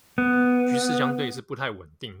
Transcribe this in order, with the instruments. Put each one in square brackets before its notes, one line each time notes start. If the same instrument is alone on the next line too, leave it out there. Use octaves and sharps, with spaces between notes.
[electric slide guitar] B3